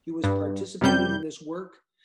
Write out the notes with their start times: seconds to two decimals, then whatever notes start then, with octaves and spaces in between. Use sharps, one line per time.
0.24 G2
0.81 F#2 C3 G3 G6